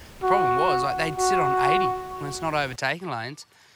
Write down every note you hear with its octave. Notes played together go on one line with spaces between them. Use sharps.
F#4
F#4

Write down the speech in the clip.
the problem was like they'd sit on 80 when it's not overtaking lanes.